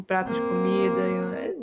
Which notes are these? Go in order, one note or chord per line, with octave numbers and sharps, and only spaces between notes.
A#3 C4